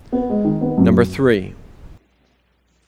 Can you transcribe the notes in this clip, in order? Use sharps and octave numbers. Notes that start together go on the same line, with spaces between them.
B3
G#3
D#3
B3
F#2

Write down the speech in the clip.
Number three,